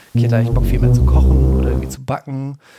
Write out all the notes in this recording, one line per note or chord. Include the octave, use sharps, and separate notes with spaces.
A#2
F#1
B2
C2